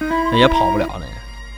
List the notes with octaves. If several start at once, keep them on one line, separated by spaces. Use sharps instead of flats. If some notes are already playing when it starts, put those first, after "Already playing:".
D#4
E4 B5
C6
B5
E4
B5
A#5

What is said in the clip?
那也跑不了那个。